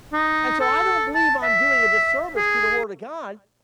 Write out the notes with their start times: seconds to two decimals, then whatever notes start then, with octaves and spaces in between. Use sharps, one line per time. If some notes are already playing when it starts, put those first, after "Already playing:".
0.13 D#4
0.61 A4
1.15 A5
1.43 E5
2.37 G#4